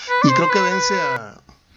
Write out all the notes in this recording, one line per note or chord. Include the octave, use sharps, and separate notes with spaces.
B4
D5
C5
C5
B4
B4